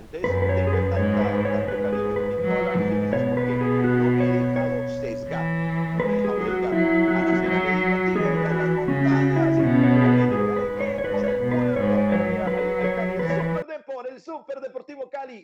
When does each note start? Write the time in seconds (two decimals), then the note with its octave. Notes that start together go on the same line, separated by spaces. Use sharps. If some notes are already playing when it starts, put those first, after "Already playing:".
0.24 F#2 B4
0.42 B4
0.49 C#5
0.67 G#4
0.73 B4
0.96 G#2 C#5
1.21 B4
1.45 C#5
1.68 G#2 B4
1.92 G#4
2.16 B4
2.41 F#3
2.76 G#2
3.12 B2 C#5
3.37 B4
3.61 G#4
3.84 F#4
4.20 C#5
4.56 C#5
5.28 E3
6.00 G#3 B4
6.24 G#4
6.37 F#3 G#4
6.48 F#4
6.72 F#3 E4
7.08 F#4
7.21 E4
7.33 F#4
7.44 F#3
8.16 E3 G#4
8.25 C#5
8.35 B4
8.44 G#4
8.51 F#4
8.88 C#3 C#4
9.11 F#4
9.36 E4
9.59 B2 C#4
9.83 C#5
9.97 G#4
10.09 B4
10.31 G#2 G#4
10.56 B4
10.68 G#2
10.80 C#5
10.98 C#5
11.04 G#2 B4
11.24 C#5
11.28 B4
11.40 B2
11.51 B4
11.76 G#2 C#5
12.12 F#3 C#5
12.47 F#3 B4
12.84 C#5
13.19 E3 B4
13.30 C#5
13.40 B4